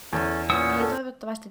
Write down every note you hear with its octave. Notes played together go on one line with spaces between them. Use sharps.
E2 C#4 A4
A#2 B3 C#4 F#5 D#6 E6
A4